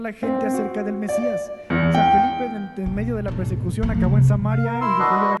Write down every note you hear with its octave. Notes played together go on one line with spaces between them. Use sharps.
C4
F#4
D5
E2
G5
B2
B1 G#2
F3 A3
G2 C3
F5
A#4
E4 C6 E6
D4 F#4 B4 D#5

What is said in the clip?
la gente acerca del Mesías. O sea, Felipe en, medio de la persecución acabó en Samaria y dijo, ¿y ahora